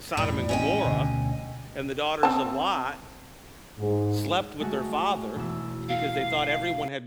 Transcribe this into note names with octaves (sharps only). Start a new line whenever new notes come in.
E1 F2 A2 G3
A1 E3 C4 C#4 D#5 G5
D2 B2 D3
C4 A5
G#2
G#3 A3 F#4
E1 E6
F5